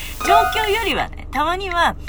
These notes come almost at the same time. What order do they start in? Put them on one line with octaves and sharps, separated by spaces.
D#6 F#5 F5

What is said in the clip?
状況よりはね、たまには、